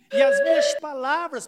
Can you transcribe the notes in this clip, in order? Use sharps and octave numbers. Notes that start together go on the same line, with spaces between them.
C#5
E5
D5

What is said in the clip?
e as minhas palavras